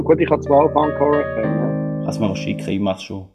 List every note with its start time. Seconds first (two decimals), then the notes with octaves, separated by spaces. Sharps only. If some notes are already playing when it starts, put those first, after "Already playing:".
Already playing: E2 C#3 F3 A#3 D#4 G4 A4
0.46 D5
0.52 C#5 D#5
0.83 C#5 D#5
1.13 C#5 D#5
1.43 D#3 G#3 C4 D#4 C5 D5